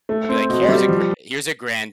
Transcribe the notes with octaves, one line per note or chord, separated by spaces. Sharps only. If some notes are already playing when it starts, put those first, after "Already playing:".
A3
C4
B2
G3
F3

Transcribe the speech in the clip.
I'd be like, "Here's it- a gra- here's a grand.